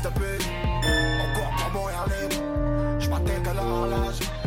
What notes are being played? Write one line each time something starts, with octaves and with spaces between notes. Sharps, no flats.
F3
C#3 D#4 A#4 E5 A6
E2 C#5 A#5
D4
F3
A#2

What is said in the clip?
de pute. On court pour mourir libre. Je à leur l'âge.